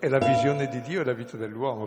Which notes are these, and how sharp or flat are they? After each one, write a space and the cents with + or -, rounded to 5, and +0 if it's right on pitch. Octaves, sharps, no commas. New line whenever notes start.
B4 -5 F5 -40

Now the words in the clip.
è la visione di Dio e la vita dell'uomo,